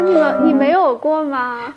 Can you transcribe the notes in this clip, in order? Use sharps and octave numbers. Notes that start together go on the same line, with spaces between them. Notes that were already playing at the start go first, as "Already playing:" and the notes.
Already playing: G3
D#5
C4
B3 C4
G#3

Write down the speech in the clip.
你们你没有过吗？